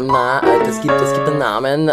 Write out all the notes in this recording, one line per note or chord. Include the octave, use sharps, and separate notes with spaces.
B5 C6
E4 F#4 G4 A#4
A3
C#3 C#5 D5 G#6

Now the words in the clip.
Na, äh, das gibt, es gibt einen Namen.